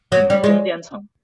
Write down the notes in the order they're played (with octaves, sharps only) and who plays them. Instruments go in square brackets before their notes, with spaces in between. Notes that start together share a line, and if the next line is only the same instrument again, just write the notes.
[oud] F#3 [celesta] C#5
[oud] G3 [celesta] D5
[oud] G#3